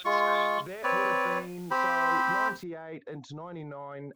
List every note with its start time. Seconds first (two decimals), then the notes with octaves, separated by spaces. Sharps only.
0.05 G#3 F4 C#6
0.84 C4 B4 C#5 D5
1.71 C4 G4 C5 B5